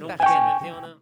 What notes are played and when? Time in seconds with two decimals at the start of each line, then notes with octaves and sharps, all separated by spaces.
0.20 G#5
0.23 G5
0.26 C#6